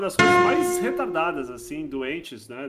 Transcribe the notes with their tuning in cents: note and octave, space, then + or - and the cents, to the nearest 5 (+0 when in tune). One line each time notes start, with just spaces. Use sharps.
F4 +40